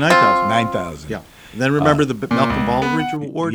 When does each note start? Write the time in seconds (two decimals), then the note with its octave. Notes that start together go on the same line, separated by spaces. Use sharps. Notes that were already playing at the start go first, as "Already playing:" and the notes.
0.10 C4 F4
2.31 A#2
2.50 C#2
2.82 B3
2.99 F#5